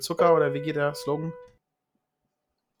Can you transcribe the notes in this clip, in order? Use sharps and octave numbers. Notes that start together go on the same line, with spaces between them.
B4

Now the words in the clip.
Zucker oder wie geht der Slogan?